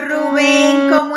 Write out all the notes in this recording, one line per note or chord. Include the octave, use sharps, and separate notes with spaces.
C#4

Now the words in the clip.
Rubén, ¿cómo